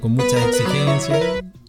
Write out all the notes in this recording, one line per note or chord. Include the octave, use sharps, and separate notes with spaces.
B3 B4
A#4
B3
B4
F#3
D5
E4 C#5
E4 A#4
B4